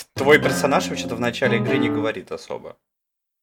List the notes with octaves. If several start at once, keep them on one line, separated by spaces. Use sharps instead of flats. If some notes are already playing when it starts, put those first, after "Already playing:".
C2 G#2
F2 F3 C#4 C5
B2 G#3
A2 A3 D4